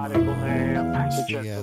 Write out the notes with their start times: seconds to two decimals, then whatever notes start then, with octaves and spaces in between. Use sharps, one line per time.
0.14 E1 E4
0.48 E2 G#5
0.75 F3 F5
0.93 C#3 A#3